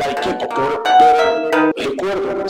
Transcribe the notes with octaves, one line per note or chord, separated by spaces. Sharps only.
B2
A#3
B2 F#5
A#3 E5
D#3 B4